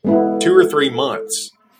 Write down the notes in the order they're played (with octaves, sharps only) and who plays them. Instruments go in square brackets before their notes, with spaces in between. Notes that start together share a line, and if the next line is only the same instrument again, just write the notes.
[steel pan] G#3 B3 E4 [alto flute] A4